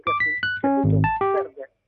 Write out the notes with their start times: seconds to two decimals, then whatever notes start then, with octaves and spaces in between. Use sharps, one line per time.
0.07 D6
0.20 B6
0.43 F#6
0.64 C#4
0.84 G#1
1.04 A5
1.21 G4